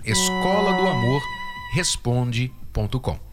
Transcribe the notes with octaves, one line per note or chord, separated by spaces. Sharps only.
F#3 B5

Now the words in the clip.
Escola do amor responde.com.